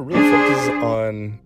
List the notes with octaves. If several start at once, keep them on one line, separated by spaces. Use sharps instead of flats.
D4 G#4 C5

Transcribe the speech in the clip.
really focuses on